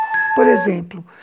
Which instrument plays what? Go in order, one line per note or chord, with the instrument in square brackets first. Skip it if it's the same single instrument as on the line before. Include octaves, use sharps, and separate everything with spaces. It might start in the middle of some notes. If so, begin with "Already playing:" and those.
Already playing: [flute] A5
[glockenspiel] G#6
[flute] C#5